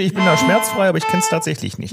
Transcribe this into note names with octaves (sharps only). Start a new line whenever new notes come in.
A3 C6
A4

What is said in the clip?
Ich bin da schmerzfrei, aber ich kenn's tatsächlich nicht.